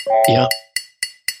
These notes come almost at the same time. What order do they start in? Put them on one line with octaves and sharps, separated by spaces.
C#5 G5 E5